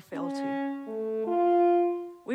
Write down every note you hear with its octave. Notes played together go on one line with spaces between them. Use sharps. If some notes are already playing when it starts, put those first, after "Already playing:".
C#4
A3
F4